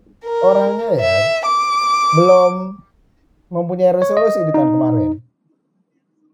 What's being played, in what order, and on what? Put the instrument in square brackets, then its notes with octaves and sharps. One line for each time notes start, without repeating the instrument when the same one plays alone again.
[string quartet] A#4
E5
D6
[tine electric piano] C#5
D#5
D#4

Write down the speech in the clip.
orangnya ya belum mempunyai resolusi di tahun kemarin.